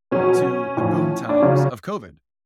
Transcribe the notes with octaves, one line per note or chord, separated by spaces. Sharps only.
B2 F#3 C#4
A2 F3
D4
C#3 F#3 C#4